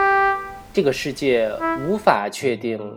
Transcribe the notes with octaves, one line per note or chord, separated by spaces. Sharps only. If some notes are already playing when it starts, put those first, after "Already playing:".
Already playing: G4
E4